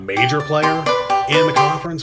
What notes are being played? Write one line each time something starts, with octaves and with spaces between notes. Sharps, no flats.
G4
D5
G4 C6
B4 D5
G4
B4 D5
G4 C6